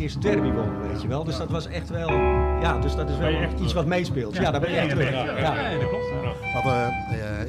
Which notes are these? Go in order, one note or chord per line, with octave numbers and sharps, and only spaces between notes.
G#2 C3 G3 G#3 D4 D#4
C#2 C4 E4 F#4 D5 G#5 C6
A4
B4
G5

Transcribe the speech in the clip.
eerste derby wonnen, weet je wel. Dus dat was echt wel, ja, dus dat is wel echt iets wat meespeelt. Ja, daar ben je echt terug. Ja, Ja. ja, dat klopt. Want, eh, eh,